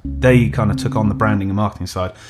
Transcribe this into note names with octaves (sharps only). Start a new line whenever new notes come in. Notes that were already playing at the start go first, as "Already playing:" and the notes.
C#2 C#4
C#3
C#3
C4
C#3
C#4
C2 C4